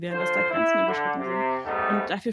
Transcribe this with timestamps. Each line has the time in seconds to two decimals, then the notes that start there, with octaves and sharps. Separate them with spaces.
0.10 D3 F3 F4 C5
0.49 E4
0.87 D3
1.18 C3
1.64 G#2 C#3 G3 A3 B3 D#4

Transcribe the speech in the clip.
wären, dass da Grenzen überschritten sind. Und dafür